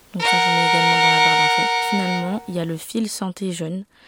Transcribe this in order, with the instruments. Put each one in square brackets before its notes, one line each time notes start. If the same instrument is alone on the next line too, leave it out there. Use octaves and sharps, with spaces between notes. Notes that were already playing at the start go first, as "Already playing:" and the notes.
[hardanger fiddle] A#4 F#5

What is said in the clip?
Donc ça, je vous mets également dans la barre d'infos. Finalement, il y a le fil santé jeune